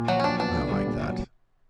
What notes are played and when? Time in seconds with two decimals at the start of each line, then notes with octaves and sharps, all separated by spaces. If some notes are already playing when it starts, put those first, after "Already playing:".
Already playing: A#2
0.08 F3 F#3 F#4
0.20 C#4
0.24 F#3 D4
0.40 B3 D4
0.55 D3
0.71 G3
0.86 A#2
1.02 F#3